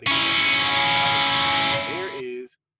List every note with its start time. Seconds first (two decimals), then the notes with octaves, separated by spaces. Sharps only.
0.07 C#4 E4